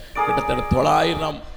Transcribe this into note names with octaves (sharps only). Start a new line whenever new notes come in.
G#4 A#4 D5 G#5 D#6 D7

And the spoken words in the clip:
கிட்டத்தட்ட தொள்ளாயிரம்